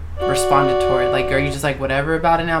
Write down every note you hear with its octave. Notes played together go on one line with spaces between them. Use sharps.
F#4 D5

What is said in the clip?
responded toward it? Like, are you just like whatever about it now?